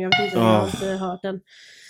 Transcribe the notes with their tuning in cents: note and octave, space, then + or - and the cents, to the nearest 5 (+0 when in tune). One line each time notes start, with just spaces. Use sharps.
F#5 -45